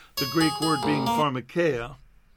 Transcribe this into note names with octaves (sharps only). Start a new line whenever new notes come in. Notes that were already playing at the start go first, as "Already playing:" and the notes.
C#5
G#4
G#4
A1
A#3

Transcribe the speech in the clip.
the Greek word being pharmakeia,